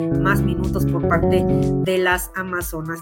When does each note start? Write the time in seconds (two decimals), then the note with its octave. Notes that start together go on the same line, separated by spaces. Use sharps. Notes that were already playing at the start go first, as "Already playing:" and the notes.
Already playing: E3
0.11 C#3
0.34 C#2
0.57 C#2
0.80 C#3
1.03 F#2 F#3
1.13 E3
1.23 G#1 F#3
1.50 C#3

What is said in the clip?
más minutos por parte de las Amazonas.